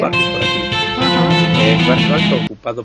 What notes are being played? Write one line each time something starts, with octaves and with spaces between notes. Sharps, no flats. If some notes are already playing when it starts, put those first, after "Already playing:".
Already playing: F3
C5
C5
A4
F3 B4
E3
F3 A4
F3
B3
E3 C4
B3
A3
G#3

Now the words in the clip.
barrios, por así decirlo. ujú. El barrio alto ocupado